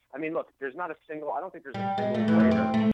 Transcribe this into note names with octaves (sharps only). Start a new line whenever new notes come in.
G3
G#3
A3
E3
F#2
C4
A3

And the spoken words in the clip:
I mean, look, there's not a single. I don't think there's a single writer